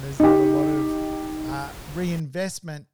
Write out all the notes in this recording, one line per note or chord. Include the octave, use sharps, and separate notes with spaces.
D#4 G4